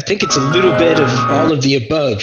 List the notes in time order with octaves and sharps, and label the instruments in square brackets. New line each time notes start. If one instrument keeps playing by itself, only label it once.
[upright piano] E6
B2 C#6 D#6
D#6 F6
G#3 C4
E6 F#6
A#2 D#6 F6
C#6 D#6
G3 A#3 C#4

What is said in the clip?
think it's a little bit of all of the above.